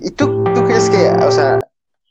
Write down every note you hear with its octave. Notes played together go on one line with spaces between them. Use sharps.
A2 G4
F3 G4
A2 G4
G4
F3
F4
A#2 G4
F4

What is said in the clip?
¿Y tú, tú crees que, o sea,